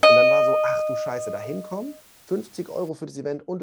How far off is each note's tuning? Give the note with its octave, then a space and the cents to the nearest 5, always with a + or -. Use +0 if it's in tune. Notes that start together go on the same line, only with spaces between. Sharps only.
D#5 -15